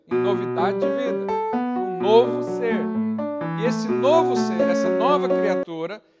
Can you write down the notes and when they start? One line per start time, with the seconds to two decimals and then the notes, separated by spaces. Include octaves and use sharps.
0.11 B2
0.34 B2
0.58 G3
0.82 C#4
1.06 G3
1.28 A4
1.53 B3
1.76 F#4
2.00 B2
2.24 D4
2.47 F#3
2.70 A3
2.95 A2
3.18 D4
3.41 E3
3.65 A3
3.89 B2
4.13 F#4
4.36 A3
4.59 C#4
4.83 F#3
5.07 F#3
5.30 C#4